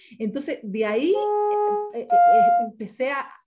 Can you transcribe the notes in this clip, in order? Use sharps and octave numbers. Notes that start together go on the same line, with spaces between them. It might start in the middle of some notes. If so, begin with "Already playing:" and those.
G#4
F5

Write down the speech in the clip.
Entonces de ahí eh, eh, eh, empecé a,